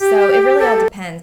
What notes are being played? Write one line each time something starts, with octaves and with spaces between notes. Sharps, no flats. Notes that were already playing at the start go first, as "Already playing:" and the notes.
Already playing: G4
A4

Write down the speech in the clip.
So it really all depends.